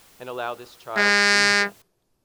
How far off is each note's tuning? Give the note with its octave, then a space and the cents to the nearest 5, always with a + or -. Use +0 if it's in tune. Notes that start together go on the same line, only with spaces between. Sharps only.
G#3 -35